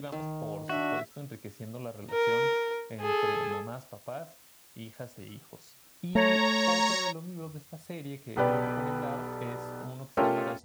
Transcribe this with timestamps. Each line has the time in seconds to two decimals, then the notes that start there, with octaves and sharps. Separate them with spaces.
0.12 D#3
0.69 D4 F#4 E5
2.11 A#4
3.01 G#4 A4
6.15 A3 C#5 A#5
8.36 B1 B3 G4 B4 D5
10.17 A3 C#4 F4 G4 A4 A#4